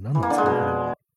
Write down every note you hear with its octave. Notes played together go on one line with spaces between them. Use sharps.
E3
A#3
D3
G#3
B2